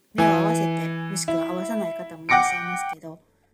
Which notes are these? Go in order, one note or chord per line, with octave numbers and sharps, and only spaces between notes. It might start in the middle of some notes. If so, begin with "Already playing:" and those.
E3 G#5
E4
F#5 G5 D6 A#6 C#7 D7